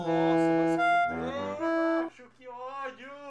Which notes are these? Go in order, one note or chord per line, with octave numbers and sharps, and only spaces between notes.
E3
F5
E2
G2
E4